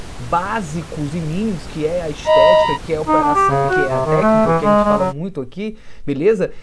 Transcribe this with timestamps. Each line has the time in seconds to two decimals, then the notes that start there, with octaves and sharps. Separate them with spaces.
2.27 D#5 A#5 B5
3.08 D#4
3.22 D4
3.35 G4
3.50 C#3
3.70 F#4
3.90 C3
4.06 D#3
4.22 A3
4.46 E3
4.63 G#3
4.84 G#3
4.98 F#3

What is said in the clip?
básicos e mínimos, que é a estética, que é a operação e que é a técnica, o que a gente fala muito aqui, beleza?